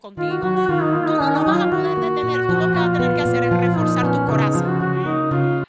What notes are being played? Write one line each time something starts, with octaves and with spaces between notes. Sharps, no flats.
D#3 F4
F#4
F#3 F#4
F#4
D#3 F4
D#4
A#3 F4
D#4
D#3 C#4
D#4
F#3
F4
D#3 F#4
A#3
A#2
F3
A#2 F4
B3
A#2
F3
A#2 D#4
B3 C#4
C#3 D#4
D#4
F3 F4
F#4
C#3 F#4
A#3 D#4
C#3 F4